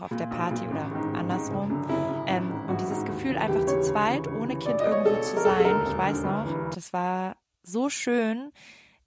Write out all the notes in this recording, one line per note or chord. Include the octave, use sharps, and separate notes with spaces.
A#2
B1
A#2
A1
G#2 D#3
A1
G#2 D#3
F#1
F#2 D3
F#1 E4
F#2 D3
A1
G#2 D#3
A1 F#4
G#2 D#3
D#2
C#3 E3
D#2 G4
C#3 E3 C#5
D2
C#3 E3
D2
C#3 E3
B1 D5
D#5
B2
C#5
B1 A4
B2
A#4
E1 A4
A4
D#2 D3 A#4
E1
D#2 D3
G1
G2 E3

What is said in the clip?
auf der Party oder andersrum. Ähm, und dieses Gefühl einfach zu zweit, ohne Kind irgendwo zu sein, ich weiß noch, das war so schön,